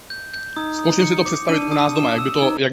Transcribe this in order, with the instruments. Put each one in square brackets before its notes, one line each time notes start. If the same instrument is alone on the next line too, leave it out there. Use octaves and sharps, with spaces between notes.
[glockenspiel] G6
G6
[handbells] D#4 [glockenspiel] D#6
[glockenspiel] D#6
C#7
D6
[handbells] D4 [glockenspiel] D#7
[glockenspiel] D#6
E7
E6
[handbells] D#4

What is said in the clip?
Zkouším si to představit u nás doma, jak by to, jak